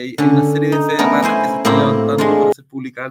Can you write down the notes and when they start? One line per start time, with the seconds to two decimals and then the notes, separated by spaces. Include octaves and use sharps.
0.18 D3 C#4
0.72 D#4
0.99 A3 B3 C#4 A#4 B4
1.22 C#4 E4 C5 G#5
1.65 A2 A#3 C4 E4 G4 B5
2.18 G#3 D4 F4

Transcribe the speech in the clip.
hay, hay una serie de fe de ratas que se están levantando para ser publicadas